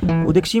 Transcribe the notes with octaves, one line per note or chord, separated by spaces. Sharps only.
F3
E3
D#3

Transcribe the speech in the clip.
وداكشي